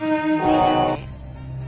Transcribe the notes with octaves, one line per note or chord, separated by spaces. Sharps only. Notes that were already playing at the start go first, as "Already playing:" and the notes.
Already playing: D#4
G#2 D#3 F#3 B3